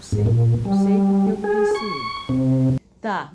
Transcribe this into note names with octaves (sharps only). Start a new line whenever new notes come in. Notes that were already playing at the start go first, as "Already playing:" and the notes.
G#2
A#2
G3
G#4
C#6
C3